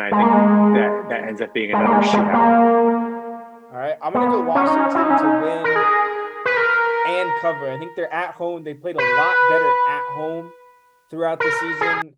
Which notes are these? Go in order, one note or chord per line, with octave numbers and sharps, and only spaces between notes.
G#3
A#3
G#3
G#3
A#3
G#3
G#3
A#3
B3
C#4
D#4
C#4
E4
D#4
C#4
D#4
A#4
G#4
B4
A#4
B4
A#4
G#4